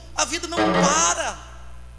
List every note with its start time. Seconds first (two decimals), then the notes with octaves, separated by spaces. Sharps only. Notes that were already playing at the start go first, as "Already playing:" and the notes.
0.57 G#2
0.65 F#2
0.74 F2
0.81 F#2